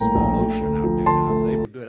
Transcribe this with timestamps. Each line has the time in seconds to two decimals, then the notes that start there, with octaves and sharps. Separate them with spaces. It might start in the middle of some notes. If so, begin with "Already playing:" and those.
Already playing: A#1 A2 G3 A#3 G5 A#5
0.15 A#1
0.37 A3
0.61 D2
0.84 F3
1.06 D3 A5 C6
1.30 A3